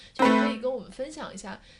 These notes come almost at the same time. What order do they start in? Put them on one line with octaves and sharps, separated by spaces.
C4 B4 A3